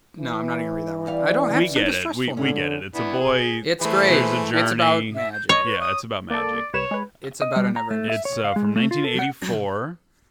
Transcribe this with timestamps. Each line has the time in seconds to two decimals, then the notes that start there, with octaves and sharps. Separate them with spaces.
0.20 E3
1.06 E2 G3 F5
2.37 D3 C#4
2.95 E3 B3 D4
3.20 G#4
3.81 E3 A3 G#4 B4 C5
4.54 E4 G4 A4
5.15 E5
5.32 G6
5.49 C#5 D#5
5.66 B4
5.80 D#6
6.30 A#3 A4 D5
6.74 C2 B4 C#5 E7
6.91 G#3 B4
7.42 D#5
7.56 G3
7.76 A#5
7.91 A3
8.10 E5
8.25 C#5
8.45 F5
8.56 G#3
8.76 A3
8.91 F4
9.04 A4
9.19 F#5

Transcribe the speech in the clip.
No, I'm not even gonna read that one. I don't have we get it. We, we get it. It's a boy. It's great. There's a journey. It's about magic. Yeah, it's about magic. It's about a never ending. It's uh, from 1984.